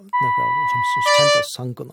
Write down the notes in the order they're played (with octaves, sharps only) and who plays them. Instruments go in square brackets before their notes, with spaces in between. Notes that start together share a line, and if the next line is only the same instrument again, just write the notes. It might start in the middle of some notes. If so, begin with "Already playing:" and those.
[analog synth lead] B5
[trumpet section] D5